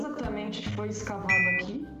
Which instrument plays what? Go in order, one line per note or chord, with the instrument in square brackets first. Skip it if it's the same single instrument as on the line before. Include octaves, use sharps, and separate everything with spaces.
[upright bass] F3 C#4
G#2
[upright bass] A2 [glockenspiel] B6 D7 D#7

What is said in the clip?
exatamente foi escavado aqui?